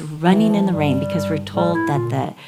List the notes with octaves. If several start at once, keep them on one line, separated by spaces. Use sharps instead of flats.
E3
F3
G2 G3
G2
A2 G3
E4
A#2 F4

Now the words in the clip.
running in the rain because we're told that the